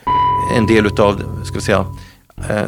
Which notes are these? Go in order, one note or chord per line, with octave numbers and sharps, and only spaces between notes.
F#1 C2 C#3 B5
F1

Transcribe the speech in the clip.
En del utav, ska vi säga, eh,